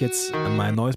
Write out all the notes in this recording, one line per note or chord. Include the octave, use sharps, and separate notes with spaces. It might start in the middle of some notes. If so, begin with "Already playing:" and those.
Already playing: F#4
D#3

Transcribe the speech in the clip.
jetzt an mein neues